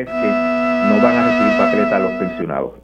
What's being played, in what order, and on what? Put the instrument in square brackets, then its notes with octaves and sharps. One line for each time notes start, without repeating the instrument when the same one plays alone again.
[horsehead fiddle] B3 E5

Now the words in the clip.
es que no van a recibir papeletas los pensionados.